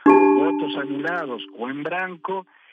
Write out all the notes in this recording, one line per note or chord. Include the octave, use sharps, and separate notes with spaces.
D4 G4 A5